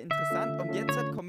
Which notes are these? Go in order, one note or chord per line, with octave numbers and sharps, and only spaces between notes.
D3 E5
A3 C#4 F4 A4
D3
A3 C#4 F4 A4
D3 C#5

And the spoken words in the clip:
interessant. Und jetzt kommen